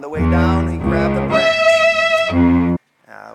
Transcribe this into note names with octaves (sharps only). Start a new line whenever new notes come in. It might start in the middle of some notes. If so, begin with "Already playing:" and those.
E2
C#2
E5
F2